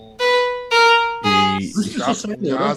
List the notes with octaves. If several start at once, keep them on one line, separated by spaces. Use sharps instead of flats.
B4
A#4
G#4